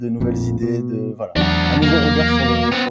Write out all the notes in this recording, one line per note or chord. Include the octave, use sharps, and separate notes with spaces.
A#1 F2 A#2
B2
E2 F#3 D4 F#4
A#3
B3 C4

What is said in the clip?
de nouvelles idées, de voilà, un nouveau regard sur le sur